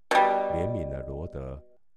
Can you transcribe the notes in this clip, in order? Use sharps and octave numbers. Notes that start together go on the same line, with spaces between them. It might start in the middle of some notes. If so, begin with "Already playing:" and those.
B2 G3